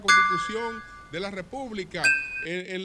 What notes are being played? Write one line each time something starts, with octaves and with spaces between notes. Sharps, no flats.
D6 F#6 G#6 C7
G6 D#7 E7